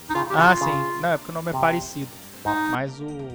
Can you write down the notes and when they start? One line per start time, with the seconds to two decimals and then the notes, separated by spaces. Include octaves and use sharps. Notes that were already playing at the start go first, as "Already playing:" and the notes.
0.10 D#4
0.15 C#3 F4
0.30 G4
0.37 C#3 F4
0.61 C#3
1.53 C3
2.45 G#2 D#4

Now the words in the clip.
Ah, sim. Não, é porque o nome é parecido. Mas o.